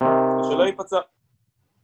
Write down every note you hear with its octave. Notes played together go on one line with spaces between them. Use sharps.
C3 D#3